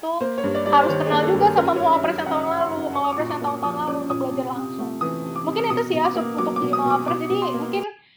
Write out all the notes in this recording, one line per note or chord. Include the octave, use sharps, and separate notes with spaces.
A#3 C5
C#5
G2
D5
G3 D5
C#5
C5
D#3 C#5
G#4
A#3
A4
G2
A#4
F#2 A#4
F#2 C#5
E5
F#3
C#3 F#5
F#2
C6
F#2
C#4 C#6
D#6
D6
A#2
D6
A#3
D6
F3 D#6
C#4 D6
A#2 D#6
C3
C3
A3
E3 D#6
C3
D6
C3
B2 D#6
B2
D6
A#3
F#3 D6
D6
B2
D#6
B2
D6
B2 D6
B2
C6
A#3